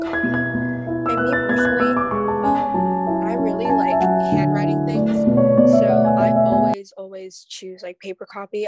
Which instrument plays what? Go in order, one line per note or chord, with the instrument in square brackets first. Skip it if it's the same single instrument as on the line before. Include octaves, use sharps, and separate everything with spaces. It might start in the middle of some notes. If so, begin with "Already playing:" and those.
Already playing: [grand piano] E4
G#6
B2
G#6
B2
E4
E6
B3 F#6
A6
B3 G#6
F#6
G#6
B3 E6
D6
G#3 C#6
A5
C#4 G#5
F#3 A5
E4
C#4
A5
C#4 G#5
E5
F#3 F#5
D3
E4
A3 D5
D5
B2
C#5
B2 D5
E5
A3 F#5
G#5
B2 E5
E5
B2 G#5